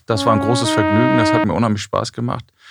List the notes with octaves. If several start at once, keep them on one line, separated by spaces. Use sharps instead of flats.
C#4
D#4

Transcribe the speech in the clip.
Ja. Das war ein großes Vergnügen, das hat mir unheimlich Spaß gemacht